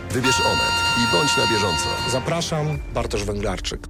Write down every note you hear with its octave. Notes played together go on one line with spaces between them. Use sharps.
A#5 F6